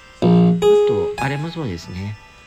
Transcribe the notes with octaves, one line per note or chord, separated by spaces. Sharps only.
A#1
G#4
G#5